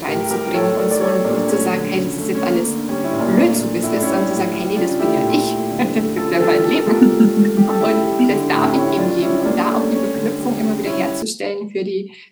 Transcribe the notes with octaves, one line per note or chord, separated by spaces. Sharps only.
A2 G4 A#4
G3 G4 A#4
A2 A4 C#5
A3 A#4 D5
D5
G3 A4 C#5
A#2 A#3 D4
A3 C#4
D3
C#3
A3
C#4
A3 A#3
D3
G3 C#4
C#4 E4
A#2
A#3 D4
A3
A#2
A2 E4
D4
G3 C#4 E4
A2
G3
C#3 D4 F4
A3 E4 G4
A#2
A3
D3
A3
C#3 F4 A4
G3 F4 A4
C#3 A4
A#4
G3 F4 A4
C#3
A3
G3 G4
A4
C#3 E4 G4
G3
D3
A2 E4 G4
A3 C#4 E4
C#3 D4 F4
D4
G3 C#4 E4
C#3 A#3 D4
A3 C#4
G3 C#4
D3
G3
C#3
G3 C#4 E4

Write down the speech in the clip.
reinzubringen und so nicht zu sagen, hey, das ist jetzt alles blöd, so wie es ist, sondern zu sagen, hey, nee, das bin ja ich. Das ist ja mein Leben. Und das darf ich eben leben. Und da auch die Verknüpfung immer wieder herzustellen für die,